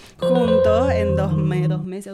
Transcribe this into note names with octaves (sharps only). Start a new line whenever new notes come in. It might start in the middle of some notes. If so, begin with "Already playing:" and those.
F3 C5
B4
F2 C5
F2
F2
D#3
D#3
D#3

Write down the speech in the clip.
juntos en dos, me dos meses,